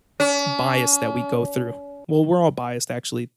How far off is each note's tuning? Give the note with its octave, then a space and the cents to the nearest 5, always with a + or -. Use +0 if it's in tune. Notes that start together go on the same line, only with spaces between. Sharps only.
C#4 +40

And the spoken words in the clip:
bias that we go through. Well, we're all biased actually.